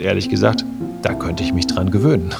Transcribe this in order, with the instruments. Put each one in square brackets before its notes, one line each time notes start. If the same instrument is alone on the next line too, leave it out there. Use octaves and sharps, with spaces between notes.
[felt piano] C4
A#2
F3
C2
C4
A#2
G4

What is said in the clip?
ehrlich gesagt, da könnte ich mich dran gewöhnen.